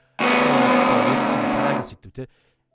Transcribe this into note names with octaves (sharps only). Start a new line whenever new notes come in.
D2 B3